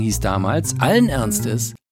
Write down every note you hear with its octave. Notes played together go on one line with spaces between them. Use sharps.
A#1
G#2
C3
C#3
A1
G#3
A#2